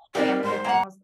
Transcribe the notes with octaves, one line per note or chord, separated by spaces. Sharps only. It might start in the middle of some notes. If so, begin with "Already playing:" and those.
G3 C4 D#4 G4 A#4 D5
G#2 C5
A#3 F#5 A#5